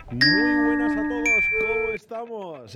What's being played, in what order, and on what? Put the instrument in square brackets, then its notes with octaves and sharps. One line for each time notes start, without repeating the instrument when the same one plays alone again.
[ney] D4 [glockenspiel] G#6 A#6
[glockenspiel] D7
[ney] A4